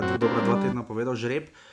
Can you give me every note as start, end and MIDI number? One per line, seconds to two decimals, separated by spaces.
0.02 0.16 42
0.02 0.16 60
0.02 0.16 66
0.21 0.52 58
0.21 0.52 60
0.21 0.52 62
0.40 0.70 55
0.55 0.72 62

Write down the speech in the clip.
dobra dva tedna povedal žreb.